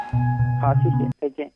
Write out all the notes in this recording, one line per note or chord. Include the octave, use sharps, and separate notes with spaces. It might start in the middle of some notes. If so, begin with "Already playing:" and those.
Already playing: G#5
B2
B2
C#3
B3